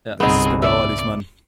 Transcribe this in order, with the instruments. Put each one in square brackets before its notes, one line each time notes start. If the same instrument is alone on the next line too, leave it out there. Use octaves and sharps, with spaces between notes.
[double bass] G1 C2 [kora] B3 D#4 [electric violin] C4 G#4
[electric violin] D5 [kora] E5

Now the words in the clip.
ja. das ist bedauerlich, Mann.